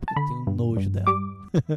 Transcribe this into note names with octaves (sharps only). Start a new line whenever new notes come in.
A5
D3 B5
G2
G2
G3 D6